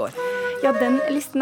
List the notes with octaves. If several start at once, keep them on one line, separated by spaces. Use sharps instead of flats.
B4
C#5
D#5
C#5
D#5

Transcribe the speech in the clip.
går? Ja, den listen